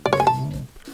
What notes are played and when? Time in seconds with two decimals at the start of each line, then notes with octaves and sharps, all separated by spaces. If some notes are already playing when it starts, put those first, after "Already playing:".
0.06 D5
0.13 C#5
0.20 G#5
0.27 A5